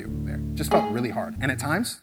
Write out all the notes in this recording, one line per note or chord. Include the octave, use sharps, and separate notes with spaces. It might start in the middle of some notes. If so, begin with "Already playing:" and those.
D2 A2
A3 G#4
F#2 A#2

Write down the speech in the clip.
do there. Just felt really hard. And at times,